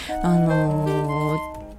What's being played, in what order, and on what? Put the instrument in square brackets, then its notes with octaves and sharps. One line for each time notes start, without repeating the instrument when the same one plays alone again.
[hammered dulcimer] D#4 [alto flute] F#5
[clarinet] C5 [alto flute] A5
[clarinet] F#3
G4
C6